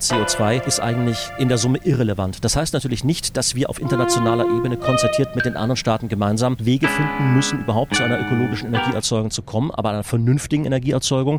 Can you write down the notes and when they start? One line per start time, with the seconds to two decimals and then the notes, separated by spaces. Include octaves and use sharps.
0.10 F3 B4 C5 D5 E5 F5
3.88 F4
4.83 D#5
5.40 G6
6.84 G#3 B3 C#4 D4 E4
7.92 G#2 D5 F#5
8.75 B3 G4 A#4